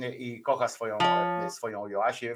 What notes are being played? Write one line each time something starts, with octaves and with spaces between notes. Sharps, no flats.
F3 C#5